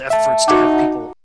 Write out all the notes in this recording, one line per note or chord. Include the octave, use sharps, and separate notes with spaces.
E5 A5
D#4 F#4 F#5 D6